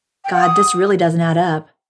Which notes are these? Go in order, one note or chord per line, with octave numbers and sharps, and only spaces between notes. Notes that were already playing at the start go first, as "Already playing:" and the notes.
G5
F#5
D#6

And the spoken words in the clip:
God, this really doesn't add up.